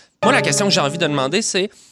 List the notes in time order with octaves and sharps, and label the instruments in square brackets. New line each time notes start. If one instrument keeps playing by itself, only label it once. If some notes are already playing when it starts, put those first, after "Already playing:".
[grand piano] C#3 G3 [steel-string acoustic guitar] G#3 [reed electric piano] D5 [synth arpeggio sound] D#5 A5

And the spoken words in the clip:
Moi, la question que j'ai envie de demander, c'est